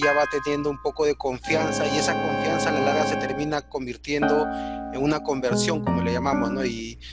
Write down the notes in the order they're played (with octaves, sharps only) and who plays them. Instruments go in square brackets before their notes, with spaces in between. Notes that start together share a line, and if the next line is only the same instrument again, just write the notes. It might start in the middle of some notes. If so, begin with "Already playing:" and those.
[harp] C6 D#6 G6 G#6
[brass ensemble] A2 D3 G#3 C4 C#5 G5
[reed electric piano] A3 C#4 D#5 F#5 G5
B2 G#3
F2 A3 D5 A#5
G3 C#4 D4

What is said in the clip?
ya va teniendo un poco de confianza y esa confianza a la larga se termina convirtiendo en una conversión, como le llamamos, ¿no? Y